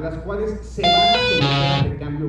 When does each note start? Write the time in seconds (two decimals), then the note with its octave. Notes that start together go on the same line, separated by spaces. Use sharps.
0.84 F5
1.15 B4
1.41 C#3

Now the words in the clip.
las cuales se van a someter a recambio